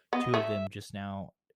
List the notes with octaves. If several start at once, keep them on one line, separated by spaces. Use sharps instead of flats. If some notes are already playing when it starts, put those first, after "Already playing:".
B3 D#5
A3 E5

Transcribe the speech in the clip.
Two of them just now,